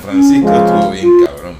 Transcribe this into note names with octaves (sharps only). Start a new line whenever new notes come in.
C#4
C#3 F3 G#3 C#4 F4
F4